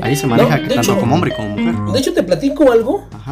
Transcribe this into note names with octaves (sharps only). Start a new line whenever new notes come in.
G4
A#3
D#4
B3
G3
G#2
D#5
A#3
G#2